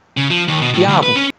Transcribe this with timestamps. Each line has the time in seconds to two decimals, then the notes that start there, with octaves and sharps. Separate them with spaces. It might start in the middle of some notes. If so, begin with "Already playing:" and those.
0.17 C#3
0.31 F3
0.48 D#2
0.61 B2
0.74 A2
0.87 D2
1.03 B4
1.16 C#4